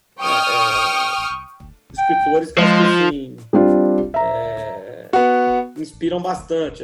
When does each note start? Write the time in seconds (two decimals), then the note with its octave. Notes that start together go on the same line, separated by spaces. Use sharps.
0.21 G5 C#6 D#6 F6
1.98 G5
2.59 F3 G#3
3.53 G3 C4 D4 F4
4.14 E5 A#5
5.13 B3 F#4